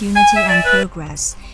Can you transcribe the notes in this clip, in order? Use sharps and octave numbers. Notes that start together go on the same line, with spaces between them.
G#5
E5
D5
B4